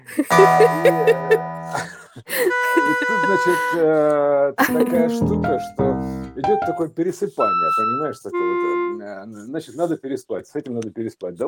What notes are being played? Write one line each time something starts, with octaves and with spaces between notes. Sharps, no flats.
E2 B3 D6
B4 B5
B3
A#3
E1
F5
C2
G5
F5
E6
F4